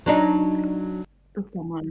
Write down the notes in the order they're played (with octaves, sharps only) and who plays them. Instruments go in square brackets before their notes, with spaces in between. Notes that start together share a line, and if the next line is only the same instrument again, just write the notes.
[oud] F#3 D4 D#4